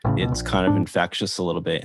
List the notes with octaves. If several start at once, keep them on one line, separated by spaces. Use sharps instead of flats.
A1 A2 C#3
C#2 B2
A#1
G#2 D4